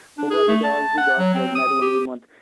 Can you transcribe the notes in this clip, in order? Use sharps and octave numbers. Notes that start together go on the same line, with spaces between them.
D4
G#4
A3
A5
F#5
F#3
C4
D#6
G4